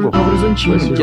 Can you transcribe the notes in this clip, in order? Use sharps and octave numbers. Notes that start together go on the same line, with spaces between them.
B1 F2 G#2 C4 D4 F4 B5 E6
E3 D4 D7